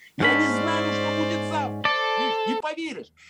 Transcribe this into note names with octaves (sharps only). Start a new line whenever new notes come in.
G#2 C#4 D4 D#5 B5
C5 D5
A4 C5 D5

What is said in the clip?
Я не знаю, что будет завтра. Миш, не поверишь.